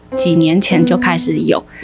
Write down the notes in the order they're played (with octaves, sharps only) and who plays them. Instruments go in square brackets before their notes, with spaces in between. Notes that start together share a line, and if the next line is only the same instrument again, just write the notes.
[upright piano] C4
B3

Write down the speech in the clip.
几年前就开始有，